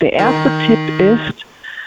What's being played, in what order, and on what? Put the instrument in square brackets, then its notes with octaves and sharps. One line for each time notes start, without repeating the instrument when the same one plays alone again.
[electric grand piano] D#3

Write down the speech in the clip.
Der erste Tipp ist,